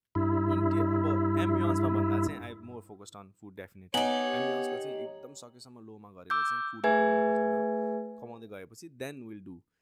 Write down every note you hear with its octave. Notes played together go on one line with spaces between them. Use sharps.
G2 E4
B3 D#4 G4 C#5 F#5 G#5 F#7
D6 E6 G6
A3 G#4 B4 E5 G#5 G#6